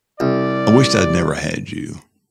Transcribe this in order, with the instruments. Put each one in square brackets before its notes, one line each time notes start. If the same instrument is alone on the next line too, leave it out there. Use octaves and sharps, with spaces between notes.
[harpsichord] C2 [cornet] D5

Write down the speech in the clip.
I wished I'd never had you.